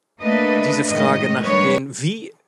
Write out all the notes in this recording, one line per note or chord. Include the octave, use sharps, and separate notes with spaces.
A3 A#3 D4 B4 D#5
A2 D#3 G#3 D#5
F3 G3 A#3 D4 B4 C#5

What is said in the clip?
diese Frage nachgehen, wie